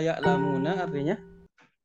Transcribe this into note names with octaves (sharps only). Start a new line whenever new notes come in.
F3 G4 A#5 F#6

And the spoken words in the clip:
ya'lamuna artinya?